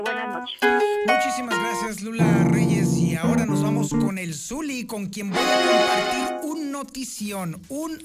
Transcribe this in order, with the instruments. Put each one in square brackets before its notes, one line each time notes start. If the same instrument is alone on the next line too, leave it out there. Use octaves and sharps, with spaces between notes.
[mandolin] B3
B3 C#4 G#4
G#4
D#5 F#5 C#6
F4 A#4
[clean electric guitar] E2 C#3 E3 F3 A3 A#3
E2 A#3 B3
D3 G3
D3 A#3
[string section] C4 F4 F#4 G#4 D#5 F#5